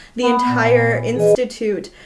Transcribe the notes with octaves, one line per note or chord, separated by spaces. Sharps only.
B3
A#2
E3 G#4 D#5